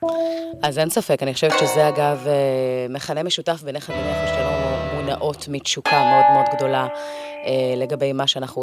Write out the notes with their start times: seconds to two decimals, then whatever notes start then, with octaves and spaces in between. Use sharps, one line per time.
0.02 E4
1.50 D#3 F#4 C5
3.90 D#2 D4 B4 E5
5.86 D4 G#5